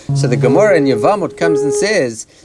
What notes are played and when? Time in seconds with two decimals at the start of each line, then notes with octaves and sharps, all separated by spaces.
0.09 C#3
0.43 G#4
1.43 G#4